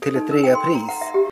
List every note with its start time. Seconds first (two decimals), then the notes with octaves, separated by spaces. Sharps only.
0.02 A4
0.16 D#4
0.31 A#4
0.44 G5
0.55 C6
0.75 A#5
0.89 F#5
1.01 E5
1.14 G4